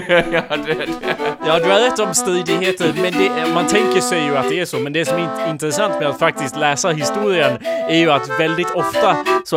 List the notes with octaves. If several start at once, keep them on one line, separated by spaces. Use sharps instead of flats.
B3 E4
A3 D4
B3 F#4
B3 E4
A3 C4 F#4
B3 D4 A4
C4 E4
B4
D4 F#4
D4
C4 E4
A3 C4
B3
B3
A3 C4 G4
F#4
B3 E4
A3 F#4
B3 D4
E4
D4
E4
F#4
G4
A4
A3 C4 C5
E5
B3 D4 D5
C4 E4
C4 E4
B3 D4
A3 C4
A3 C4
B3
B3
A3 C4 D5
C5
A3
D5
B3 E5
B3
B3
F#4 A4
A4 C5
A4 C5
F#4 A4
E4 G4
C4 E4 D5
D4 F#4
E4 F#4 G4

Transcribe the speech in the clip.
ja, det, det. Ja, du har rätt om stridigheter, men det, man tänker sig ju att det är så. Men det som är int- intressant med att faktiskt läsa historien är ju att väldigt ofta så